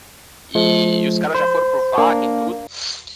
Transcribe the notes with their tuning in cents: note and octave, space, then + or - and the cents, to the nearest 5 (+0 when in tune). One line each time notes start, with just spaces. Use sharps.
F3 +0 G#3 +45
C5 -10 B5 +40
A#3 +0 D4 -10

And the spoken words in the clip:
E, e os caras já foram pro Vakin e tudo.